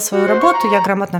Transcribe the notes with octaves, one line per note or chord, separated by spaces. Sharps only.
F#4
C5
C#6
A#5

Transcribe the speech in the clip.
свою работу, я грамотно